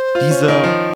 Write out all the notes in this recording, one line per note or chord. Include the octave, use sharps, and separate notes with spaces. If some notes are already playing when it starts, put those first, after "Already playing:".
Already playing: C5
F4
C#4
D#3
F3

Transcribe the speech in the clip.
diese